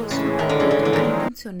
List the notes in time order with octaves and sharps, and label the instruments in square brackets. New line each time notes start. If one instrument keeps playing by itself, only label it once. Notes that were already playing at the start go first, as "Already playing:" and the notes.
Already playing: [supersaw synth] A2 E3 G#3
[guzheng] C#3
D#3
D3
C#3
D3
D3
[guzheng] D#3 [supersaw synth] F3 G#3 C4 D#4